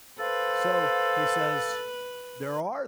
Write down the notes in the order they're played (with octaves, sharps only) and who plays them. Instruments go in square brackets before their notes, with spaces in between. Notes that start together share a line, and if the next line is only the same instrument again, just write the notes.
[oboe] A4 [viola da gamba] B4 [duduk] C5 [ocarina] F5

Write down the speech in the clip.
So he says, there are